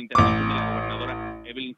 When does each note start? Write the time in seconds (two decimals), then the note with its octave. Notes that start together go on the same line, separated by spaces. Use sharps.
0.15 A1 D6